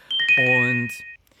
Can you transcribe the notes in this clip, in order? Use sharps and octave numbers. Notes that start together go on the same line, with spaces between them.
G7
A#6
D#7
A#6
D#7